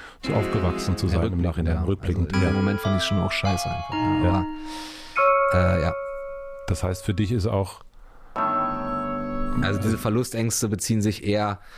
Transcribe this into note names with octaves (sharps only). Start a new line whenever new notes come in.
F3 G#3 C4 E4 F#4 G#4
C4 A4 B5 F6 G#6 D7
E5 D6
F5 G#5 C#6
D#4 A#5
C#5 C#6 E6 F6 C#7 D#7
G1 A2 D#3 C#5 E5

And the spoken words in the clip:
so aufgewachsen zu sein Ja, im Nachhinein, ja. rückblickend. Also in ja. dem Moment fand ich schon auch scheiße einfach. Ja, aber Äh, ja. Das heißt, für dich ist auch, Also diese Verlustängste beziehen sich eher